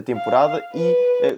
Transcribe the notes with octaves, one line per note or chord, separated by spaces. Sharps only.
F5
B4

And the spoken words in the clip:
temporada e uh,